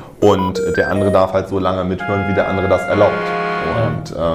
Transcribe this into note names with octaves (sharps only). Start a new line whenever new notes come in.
G#4
B5
A#4
G6
D#5
F5 G#5
D#3 F3 G#3 F4 F#4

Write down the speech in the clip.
und der andere darf halt so lange mithören, wie der andere das erlaubt. Und ja.